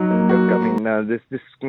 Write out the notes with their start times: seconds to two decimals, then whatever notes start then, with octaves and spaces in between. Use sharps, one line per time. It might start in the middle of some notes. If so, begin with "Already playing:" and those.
Already playing: F#3 D#4
0.11 A#3
0.29 F#4
0.48 A#3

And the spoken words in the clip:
look, I mean, uh, this this